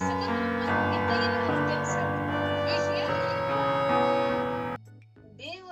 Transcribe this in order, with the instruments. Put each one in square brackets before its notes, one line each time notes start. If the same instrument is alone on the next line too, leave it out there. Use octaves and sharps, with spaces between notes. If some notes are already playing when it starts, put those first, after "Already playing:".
Already playing: [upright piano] F#2 [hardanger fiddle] B4
[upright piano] A#3
G1
A#3
D3
G1
[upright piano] G1 [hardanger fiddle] D5
[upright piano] G1
[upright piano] E1 [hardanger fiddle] C#5
[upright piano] C#3
E2
E2